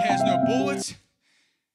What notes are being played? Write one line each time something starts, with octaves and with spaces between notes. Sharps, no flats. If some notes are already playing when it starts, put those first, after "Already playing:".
Already playing: G3 F5
C3 G5
E5
C3 F5
C4 E5
G3 G4